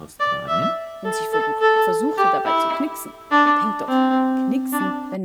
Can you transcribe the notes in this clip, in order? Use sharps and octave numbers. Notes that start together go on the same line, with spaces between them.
D5
E5
A4
A4
A4
G4
E4
D4
C4
D4